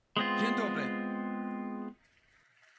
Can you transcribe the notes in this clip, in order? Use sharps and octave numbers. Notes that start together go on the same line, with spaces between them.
G#3 B3 C4 F4